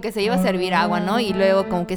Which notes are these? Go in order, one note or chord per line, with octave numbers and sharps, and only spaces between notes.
F#3
G#3
A3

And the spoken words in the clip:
que se iba a servir agua, ¿no? Y luego como que